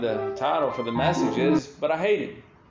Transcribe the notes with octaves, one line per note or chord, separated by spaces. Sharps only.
G4 E5
D5
C6
E2 D#3 G5 G#5 A#5
C4 C#4 E4 F4 G#4 A4
F3 D#4 E4